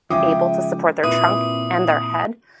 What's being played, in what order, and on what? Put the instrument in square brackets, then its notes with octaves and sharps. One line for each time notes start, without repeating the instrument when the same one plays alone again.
[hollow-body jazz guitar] G#2 C#3 F3 [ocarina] E5 [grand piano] G5 D6 D#6
[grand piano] A#2 E4 D#7 [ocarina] C4 [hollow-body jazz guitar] B4 [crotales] D#6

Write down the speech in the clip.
able to support their trunk and their head